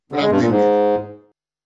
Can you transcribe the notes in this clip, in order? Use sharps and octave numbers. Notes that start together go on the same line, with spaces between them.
D3
G#3
G2
A#2
G#2